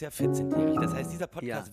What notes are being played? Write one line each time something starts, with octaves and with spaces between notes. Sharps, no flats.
C#3 C#4 F#4
D#3 D#4
D#1 E2 D#6